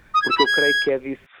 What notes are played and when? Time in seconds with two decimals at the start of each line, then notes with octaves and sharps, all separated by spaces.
0.14 D#6
0.22 G#6
0.30 E6
0.38 B5
0.45 G#6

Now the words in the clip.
porque eu creio que é disso